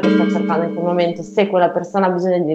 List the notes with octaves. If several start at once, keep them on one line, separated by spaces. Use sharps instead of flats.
G3 A3 D#4 G#4 A4 D5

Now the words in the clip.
che sta cercando in quel momento, se quella persona ha bisogno di